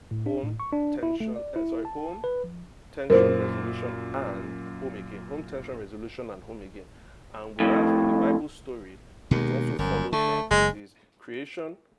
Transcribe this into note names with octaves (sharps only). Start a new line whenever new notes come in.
A2
D4
A2
C#6
D4
E4
A3
D5
E4
A5
B4
F3
F#2 A#2 A#4 C5
F2 A2
D#2 B2 G#3
G1 F#2
D3 A3
F#1 G#3